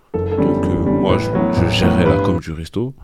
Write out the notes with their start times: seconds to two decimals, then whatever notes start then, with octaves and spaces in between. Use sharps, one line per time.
0.14 F#1 A4
0.31 A4
0.37 E2 D3 G3 C#4
0.63 F#1
0.86 E2 D3 G3 C#4
1.09 A1 B4
1.33 A2 F#3 B3
1.57 A1
1.82 A2 F#3 B3
2.05 G2 B4